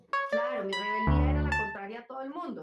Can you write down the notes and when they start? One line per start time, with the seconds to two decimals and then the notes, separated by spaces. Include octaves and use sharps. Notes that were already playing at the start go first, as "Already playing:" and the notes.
0.13 C#5
0.32 D5
0.73 B5
1.07 D2
1.52 A5